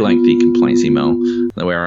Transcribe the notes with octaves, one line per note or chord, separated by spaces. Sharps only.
B3 F4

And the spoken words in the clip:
lengthy complaints email, where